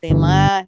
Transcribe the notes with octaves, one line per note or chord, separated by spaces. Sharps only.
G1 G2 D3 E3